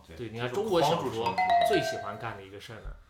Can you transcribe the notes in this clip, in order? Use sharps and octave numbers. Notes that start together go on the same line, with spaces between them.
A#5
F#5
F5
E5
G6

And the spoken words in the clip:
对，对，你看中国小说？最喜欢干的一个事儿呢，